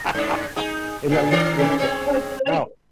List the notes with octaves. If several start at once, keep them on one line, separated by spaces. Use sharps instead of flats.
G2 D4
D#4 G#4
A2 D3
D#3 D4 A#4
C3 D#3 E3
G#3 C4 C#5